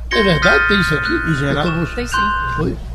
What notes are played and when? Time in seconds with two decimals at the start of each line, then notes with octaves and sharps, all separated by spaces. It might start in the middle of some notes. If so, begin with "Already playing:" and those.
0.11 C6 G6 G#6 A#6 C#7 G7
0.42 D#6 F6 G6 A6 B6 D#7
1.05 F#6
1.66 C#6 E7
2.12 C6 F#6 G6 F7